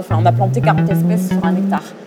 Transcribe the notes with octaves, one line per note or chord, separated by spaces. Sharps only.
A2
A#2
B2
C3
D#3
E3
E3
F3
F#3
F#3
F#3
G3